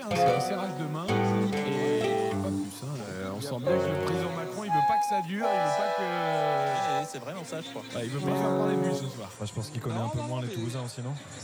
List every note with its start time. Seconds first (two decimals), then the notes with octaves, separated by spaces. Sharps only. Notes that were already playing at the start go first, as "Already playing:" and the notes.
0.11 C#3 F3
0.26 F#3 B3 D5
1.08 A2 G3 B3
1.53 D3 D4
2.01 G4 E5
2.31 G2
3.67 F#2 F#3 C5 G5
4.69 G#5
5.42 B4 D5 E5 G5 G#5
8.21 C#3 F#3